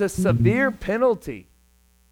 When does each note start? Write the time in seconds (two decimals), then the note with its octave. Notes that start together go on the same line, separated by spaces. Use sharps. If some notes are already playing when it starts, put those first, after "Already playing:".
0.18 F#3
0.29 A#2
0.40 A#2
0.50 G#3